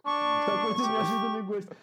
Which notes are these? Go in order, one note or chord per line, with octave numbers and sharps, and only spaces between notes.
D4 C#6
G4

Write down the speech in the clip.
Такой ты неожиданный гость.